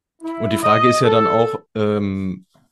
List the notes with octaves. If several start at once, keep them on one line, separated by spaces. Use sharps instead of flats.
E4
D#5
A4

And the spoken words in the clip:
Und die Frage ist ja dann auch, ähm,